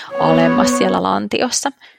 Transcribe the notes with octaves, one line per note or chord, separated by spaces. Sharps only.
B3 C#5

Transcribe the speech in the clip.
alemmas siellä lantiossa.